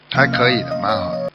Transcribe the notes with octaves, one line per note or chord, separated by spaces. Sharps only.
C3 F3 A#3 C#4 F5
D#5
D#5
D#5
C#5
D#5